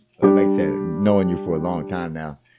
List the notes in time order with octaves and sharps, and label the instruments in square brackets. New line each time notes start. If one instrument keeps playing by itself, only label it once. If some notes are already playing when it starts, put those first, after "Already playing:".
[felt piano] G3 D4 G4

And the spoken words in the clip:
like I said, knowing you for a long time now